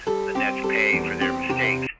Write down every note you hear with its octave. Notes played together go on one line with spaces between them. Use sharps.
G3 A4
C4 G4
G3 A4
E2
C4 G4
C3 G4
E4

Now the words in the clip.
the Nets pay for their mistakes.